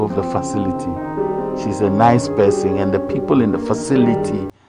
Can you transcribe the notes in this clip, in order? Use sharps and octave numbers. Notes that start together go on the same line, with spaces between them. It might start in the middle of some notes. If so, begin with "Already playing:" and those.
Already playing: F3
C4
C#3
C4
D#3
D#4
G3
C4
D#3
C#4
G2
G#4
G3
C#4
G2
G3
G2
A#3
D#3
G3
G2